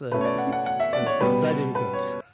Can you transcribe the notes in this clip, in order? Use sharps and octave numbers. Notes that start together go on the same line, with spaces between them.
B2 A3 C#4 B4
C#5
D5
F#5
F#5
F#5
E5
D5
C#5
B2 G3 B3 B4
B4
C#5